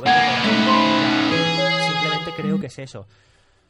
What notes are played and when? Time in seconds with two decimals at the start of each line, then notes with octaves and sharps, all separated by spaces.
0.06 A#3 B3 F#5 G#5 G#6
0.44 A3 C#4 D#4 B4
0.66 C5 B5 C6
1.31 E3 G#4
1.58 C#5
2.42 G3